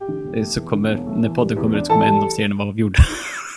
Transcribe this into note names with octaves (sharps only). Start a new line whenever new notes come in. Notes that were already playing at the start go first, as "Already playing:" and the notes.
Already playing: G4 G5
D3
E1
A3
E2
D3
E1
A3
E3
G3
E2
D4
E3 A4 A5
G3